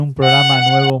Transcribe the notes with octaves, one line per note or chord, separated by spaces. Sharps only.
F#5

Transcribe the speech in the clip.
un programa nuevo